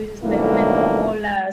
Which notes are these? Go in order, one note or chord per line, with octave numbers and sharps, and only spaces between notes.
B1 F2 A2 D3 A#3 E4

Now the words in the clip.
dices, me, me pongo la